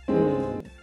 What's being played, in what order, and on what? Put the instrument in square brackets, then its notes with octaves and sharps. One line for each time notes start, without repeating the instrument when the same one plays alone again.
[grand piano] G2 D#3 G3 [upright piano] G#3 C4